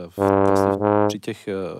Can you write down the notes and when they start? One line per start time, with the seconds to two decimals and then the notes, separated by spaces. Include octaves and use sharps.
0.19 G2
0.80 G#2